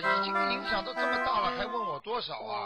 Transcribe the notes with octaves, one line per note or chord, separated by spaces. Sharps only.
G3 C5 E5
G3
D5 F5
E4
E5 G5
E4
B3 E5 G5
F4
B3
F4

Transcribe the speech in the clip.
已经影响到这么大了，还问我多少啊？